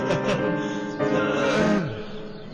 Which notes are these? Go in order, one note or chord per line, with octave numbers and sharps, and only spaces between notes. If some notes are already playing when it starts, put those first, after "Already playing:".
Already playing: C3 G3 C4 D#4 C5
D5
C5
D#3 G#3 D4 C5
D3 G#3 C4 D#4 D5
C5
C5
A#4
F3 C4 D#4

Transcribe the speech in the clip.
呃。